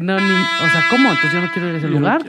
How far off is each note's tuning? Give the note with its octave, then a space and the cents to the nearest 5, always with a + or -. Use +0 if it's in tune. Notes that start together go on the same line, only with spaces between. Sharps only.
E4 +20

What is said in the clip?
no, ni, o sea, ¿cómo? Entonces yo no quiero ir a ese lugar,